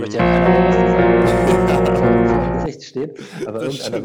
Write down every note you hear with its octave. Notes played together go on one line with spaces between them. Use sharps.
A#1
F#3
A#3
A#2
A#1
F#3
A#3
A#2
A#1